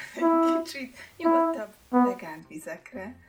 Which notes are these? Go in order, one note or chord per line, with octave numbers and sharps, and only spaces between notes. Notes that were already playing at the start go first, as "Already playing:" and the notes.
E4
E4
B3